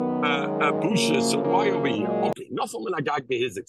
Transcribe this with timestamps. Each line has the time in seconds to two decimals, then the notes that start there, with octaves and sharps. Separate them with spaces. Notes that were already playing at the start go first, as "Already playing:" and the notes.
Already playing: F#2 D#3 F#3 B3
0.38 G#3
0.90 F#2 C#3 F3 A#3
1.44 A#3
1.97 A#2 F#3 G#3